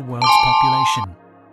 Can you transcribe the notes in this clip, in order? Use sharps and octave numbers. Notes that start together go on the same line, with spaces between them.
G#5 A5 C6 D6